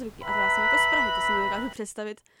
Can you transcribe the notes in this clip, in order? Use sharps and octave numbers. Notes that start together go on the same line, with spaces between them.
B4 E5 G5 A#5 B5